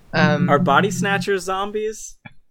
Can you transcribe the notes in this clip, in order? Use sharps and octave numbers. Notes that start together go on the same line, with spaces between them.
C3 F3 F#3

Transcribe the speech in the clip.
Um, Are body snatchers zombies?